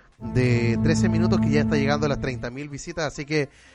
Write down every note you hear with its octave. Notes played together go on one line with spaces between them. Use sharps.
A1 D#2 A#2 A3